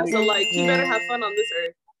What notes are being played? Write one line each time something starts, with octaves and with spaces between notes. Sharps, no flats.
A3 C7
F7
F7
E7
F3 E7
C7
A#6
C7
E7
F7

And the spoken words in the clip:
Right. So like he better have fun on this earth.